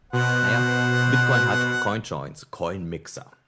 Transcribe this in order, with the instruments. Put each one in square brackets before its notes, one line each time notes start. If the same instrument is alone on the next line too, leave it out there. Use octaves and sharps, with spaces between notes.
[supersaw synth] B2 [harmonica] C5 F#5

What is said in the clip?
Naja, Bitcoin hat CoinJoins, Coin-Mixer,